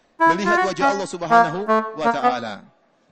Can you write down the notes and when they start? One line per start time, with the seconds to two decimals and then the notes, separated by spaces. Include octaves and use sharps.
0.20 E4
0.45 F4
0.57 F#4
0.81 C#4
1.30 A#3
1.68 A3
2.04 A#3
2.23 B3